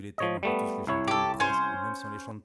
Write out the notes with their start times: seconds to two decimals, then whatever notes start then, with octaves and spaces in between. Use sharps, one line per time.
0.18 F3 C#5 D#5
0.43 G3 A3 B3
0.87 C2 E4 C#5
1.08 G4 A4
1.40 C#4 C5